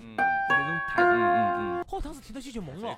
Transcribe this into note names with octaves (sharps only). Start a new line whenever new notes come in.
G5
C#5
F4